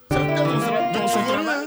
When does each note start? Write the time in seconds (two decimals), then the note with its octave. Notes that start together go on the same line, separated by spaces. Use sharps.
0.11 D3 G4
0.28 E4
0.45 E3
0.62 A#3
0.80 F4
0.96 A#3
1.13 A#2